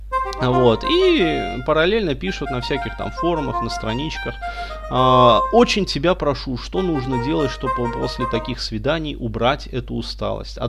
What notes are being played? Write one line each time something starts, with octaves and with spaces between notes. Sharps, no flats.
C5
G4
D#4
F4
A#4
C5
D#5
F5
G5
F5
A#5
F5
G5
F5
C5
A#4
F4
F5
A#5
G5
F5
F5
D#5
D#5
C5
G4
G4
A#4
D#5
C5
A#4
D#5
C5
D#4